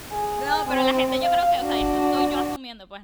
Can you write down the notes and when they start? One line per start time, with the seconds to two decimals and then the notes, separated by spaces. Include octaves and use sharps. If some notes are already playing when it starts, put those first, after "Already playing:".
0.13 G#4
0.69 C4
1.23 F5
1.60 D4 F#4